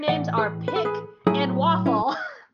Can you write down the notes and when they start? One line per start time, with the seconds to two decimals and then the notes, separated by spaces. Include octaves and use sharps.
0.08 A2 E3 D5 F#5
0.38 G#4 B4
0.68 B4
0.76 A4
0.85 G#4 B4
1.27 A2 F#3 E4 G#4
1.86 C#4 E4